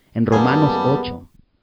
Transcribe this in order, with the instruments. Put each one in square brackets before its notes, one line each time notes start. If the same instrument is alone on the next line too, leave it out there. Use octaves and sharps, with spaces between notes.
[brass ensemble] F#2 D#3 A5 [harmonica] G3 [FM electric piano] A#3 G#4 [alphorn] B3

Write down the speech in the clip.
En Romanos 8,